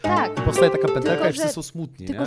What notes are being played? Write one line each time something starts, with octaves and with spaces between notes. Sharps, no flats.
G#2 D#4
A4
A#2 F#3
G4 C5
A4
D3